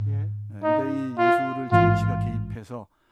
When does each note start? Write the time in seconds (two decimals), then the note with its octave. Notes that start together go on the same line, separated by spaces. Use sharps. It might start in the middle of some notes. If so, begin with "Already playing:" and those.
Already playing: G#2
0.63 D#4
1.18 F4
1.72 A1 G#2 E3 G#3 F4